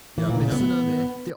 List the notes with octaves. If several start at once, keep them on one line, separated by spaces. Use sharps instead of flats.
E3
A#2
C#3
B3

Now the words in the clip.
Det er, Men jeg sådan noget med, dig. det